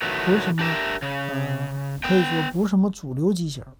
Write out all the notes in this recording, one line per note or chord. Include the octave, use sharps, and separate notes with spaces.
B2 D#3 E3 F#3 A3
D4 G4 A#4 E5
C#3
B3 G5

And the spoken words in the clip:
不是什么，呃，可以说不是什么主流机型